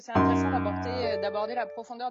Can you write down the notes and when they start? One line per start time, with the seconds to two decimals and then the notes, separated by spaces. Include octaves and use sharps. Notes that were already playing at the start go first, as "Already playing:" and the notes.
0.15 F#2 D#4 C6
1.03 A4 D5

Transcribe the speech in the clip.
c'est intéressant d'aborder, d'aborder la profondeur